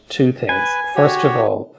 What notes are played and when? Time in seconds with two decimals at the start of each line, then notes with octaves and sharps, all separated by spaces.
0.49 B4 G#5
0.96 F#4 G4 C#5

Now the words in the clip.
two things. First of all,